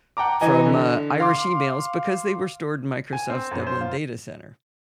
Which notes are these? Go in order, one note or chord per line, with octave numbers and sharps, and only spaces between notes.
F#5 G5 A5 A#5 D6
E3 D#5 G#5 A#5
D3
F5 C6 D6
G#5
C4
F#2
C5
F4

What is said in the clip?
from uh, Irish emails because they were stored in Microsoft's Dublin data center.